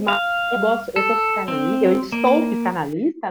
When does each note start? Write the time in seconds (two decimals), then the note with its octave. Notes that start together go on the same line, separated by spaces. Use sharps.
0.08 F5
0.96 A4
1.48 C4
2.12 A#3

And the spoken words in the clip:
mais eu gosto, eu sou psicanalista, eu estou psicanalista,